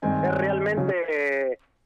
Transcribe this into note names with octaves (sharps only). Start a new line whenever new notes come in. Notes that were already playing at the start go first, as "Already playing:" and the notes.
G2 D#3 G#3 C4 D#4 G#5
C#3 F#3